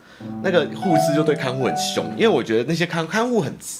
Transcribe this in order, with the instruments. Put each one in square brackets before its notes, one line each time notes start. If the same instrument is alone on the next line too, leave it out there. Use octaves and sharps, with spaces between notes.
[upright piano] A2
A2
F#5
E3 E5
G3
G3 F#5
A2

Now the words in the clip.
那个护士就对看护很凶，因为我觉得那些看看护很，